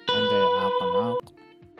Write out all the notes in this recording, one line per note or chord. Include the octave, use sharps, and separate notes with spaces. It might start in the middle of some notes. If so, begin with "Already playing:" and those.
B4